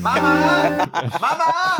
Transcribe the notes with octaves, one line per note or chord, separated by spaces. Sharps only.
C4 D4 D#4 G4 A5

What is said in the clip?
Mama! Mama!